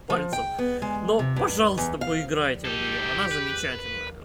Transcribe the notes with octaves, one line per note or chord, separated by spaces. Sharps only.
F3
G5
B3
G#3
C3
G2
E2
F5
D#4 G4 A4
B4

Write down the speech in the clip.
пальцев. Но, пожалуйста, поиграйте в нее, она замечательная.